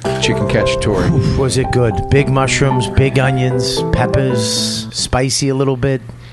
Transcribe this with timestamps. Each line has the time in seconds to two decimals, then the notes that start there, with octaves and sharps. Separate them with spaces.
0.05 C2 G4
0.23 A4
0.31 C2
0.40 C5
0.50 B4
0.58 C2 C5
0.84 C2
1.11 C3
1.37 F2
1.64 C3 G5
1.91 C3 G5
2.17 C2
2.44 B2
2.70 G3 A5
2.97 C2
3.23 G3 F5
3.50 C3 B4
3.77 E3 A4
3.95 C5
4.04 G3
4.13 D5
4.30 A2 B4
4.56 A2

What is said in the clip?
chicken cacciatore. Was it good? Big mushrooms, big onions, peppers, spicy a little bit.